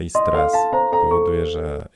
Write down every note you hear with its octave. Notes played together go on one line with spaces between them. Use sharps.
D#5 C6
A4 F5
F5 A5
C5 A#5
A4 A#5
A4 C#6